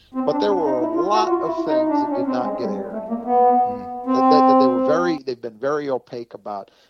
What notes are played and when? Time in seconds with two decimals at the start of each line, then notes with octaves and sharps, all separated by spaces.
0.14 C4
0.31 D4
0.47 D4
0.64 D#4
0.80 E4
0.95 F4
1.13 F#4
1.29 F4
1.44 E4
1.67 D#4
1.89 D4
2.10 C#4
2.26 C4
2.43 G#3
2.60 G3
2.92 A3
3.08 A#3
3.25 B3
4.06 C4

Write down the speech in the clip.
but there were a lot of things that did not get aired. Hmm. That, that that they were very they've been very opaque about